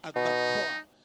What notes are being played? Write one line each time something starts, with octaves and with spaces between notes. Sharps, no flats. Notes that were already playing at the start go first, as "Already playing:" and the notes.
B2 D#4